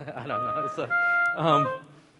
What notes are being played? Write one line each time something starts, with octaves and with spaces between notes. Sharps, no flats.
D#5
F5
D#5
C5